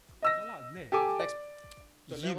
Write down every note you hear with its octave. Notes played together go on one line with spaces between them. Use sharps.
D#5 E6 A#6
G4 A4 G#5 D6
D5